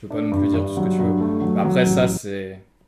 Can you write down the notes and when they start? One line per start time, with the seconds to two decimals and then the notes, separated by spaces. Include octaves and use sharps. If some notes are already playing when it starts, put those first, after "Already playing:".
0.11 D4
0.32 G2
0.54 G2
0.77 F#3
0.99 G2
1.20 A3
1.41 F#3
1.64 F#3
1.86 A1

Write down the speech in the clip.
peux pas non plus dire tout ce que tu veux. Après, ça, c'est